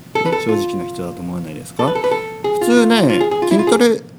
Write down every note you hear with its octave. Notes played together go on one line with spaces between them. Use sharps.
A4
B4
A4
F4
A4
B4
A4
B4
A4
G#4
F4
F4
F4
G#4
G#4
F4
E4
F4
G#4